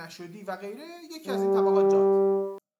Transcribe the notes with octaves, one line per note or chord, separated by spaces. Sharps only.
G3